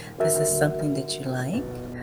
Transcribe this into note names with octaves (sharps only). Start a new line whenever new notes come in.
F#4 A#4 E5